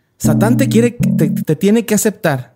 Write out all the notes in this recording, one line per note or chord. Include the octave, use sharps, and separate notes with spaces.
B2 A3 D4
C#3 F#3 A3